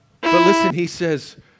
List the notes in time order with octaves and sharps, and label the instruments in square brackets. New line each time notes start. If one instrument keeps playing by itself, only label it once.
[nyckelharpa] E4